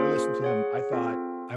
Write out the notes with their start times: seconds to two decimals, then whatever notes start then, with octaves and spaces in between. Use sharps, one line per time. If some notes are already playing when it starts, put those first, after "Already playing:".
Already playing: A#3 C#4 F4 G#4 C5
0.42 G#4 C#5 F#5
0.92 C4 F4 A4